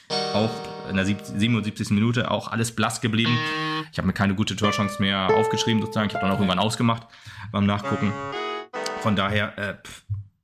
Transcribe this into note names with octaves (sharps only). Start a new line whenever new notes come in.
D#3 G3 D#4 F#4 C#6
D#3
D5
A4
F5
C#3
A#2 E4 F#4 G#4
D#3 G3 A3 B3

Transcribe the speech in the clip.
Auch in der 77. Minute auch alles blass geblieben. Ich habe mir keine gute Torchance mehr aufgeschrieben sozusagen. Ich habe dann auch irgendwann ausgemacht beim Nachgucken. Von daher, äh, pff,